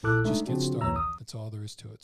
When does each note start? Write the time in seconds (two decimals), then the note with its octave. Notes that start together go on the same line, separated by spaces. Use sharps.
0.03 A#1 A#2 E4 A4 D6 F#6
0.24 G#3 A3 D4 D#4
0.47 C#3 F3 C4 D4 F#4
0.81 A#1 D#2 E3 C#5 A#5 E6
0.96 D#6